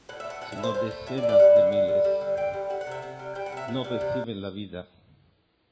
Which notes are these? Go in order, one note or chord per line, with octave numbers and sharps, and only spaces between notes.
A2 F#5
E5
A3
F#5
A2 F#5
E5
E3
C5
A2 C5
A3
A2 E5
D5
E3
D5
G3 F#5
D3
D3
G3
G3
D3
D3 G5
G3
G3 F#5
F#5
C3 E5
C3 F#5
G3
G3 G5
F#5
C3 E5
C3 F#5
G3
C3